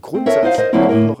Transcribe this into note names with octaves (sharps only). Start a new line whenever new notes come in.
C4
A4 A#4 C#5 E5
D#4 F4 C5 F5
A#4 C5 D#5
D3 F#3 A#3 C4 E4 F4
A2 A#3 A#4